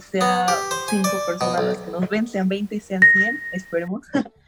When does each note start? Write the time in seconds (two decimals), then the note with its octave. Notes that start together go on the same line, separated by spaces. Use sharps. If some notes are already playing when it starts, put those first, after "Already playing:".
0.21 B3
0.48 G4
0.71 C5
0.88 G#5
1.04 D5
1.41 B2
1.58 B1
3.02 A#6